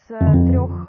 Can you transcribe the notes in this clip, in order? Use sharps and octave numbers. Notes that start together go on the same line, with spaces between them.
F2
D3
F2